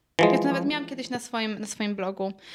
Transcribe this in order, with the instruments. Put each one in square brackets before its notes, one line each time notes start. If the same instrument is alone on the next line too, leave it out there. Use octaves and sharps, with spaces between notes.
[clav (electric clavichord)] E3 F3 G#3